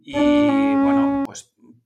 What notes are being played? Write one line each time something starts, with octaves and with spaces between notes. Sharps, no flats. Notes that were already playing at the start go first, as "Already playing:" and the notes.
D4
C#4